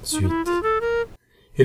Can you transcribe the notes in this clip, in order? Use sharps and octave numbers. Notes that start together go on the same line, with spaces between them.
D#4
D#4
E4
F4
A4
A#4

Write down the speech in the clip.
de suite. Et